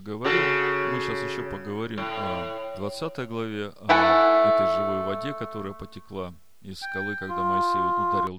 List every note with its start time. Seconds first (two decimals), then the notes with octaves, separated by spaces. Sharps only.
0.24 C#3 F#4 A4
1.98 A2
3.89 A3 E4 F#5 G#5
6.82 G5
7.29 F4